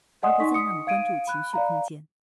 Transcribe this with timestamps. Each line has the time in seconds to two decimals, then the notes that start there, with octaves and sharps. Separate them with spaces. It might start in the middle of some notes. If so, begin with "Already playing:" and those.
0.23 D5 D#5 F#5 G#5 C6 D#6
0.40 D#4 C#6 B6
0.54 D#6 C#7
0.87 F5 G#6 D7 D#7
1.27 B5 F#6
1.53 D5 F5 A#5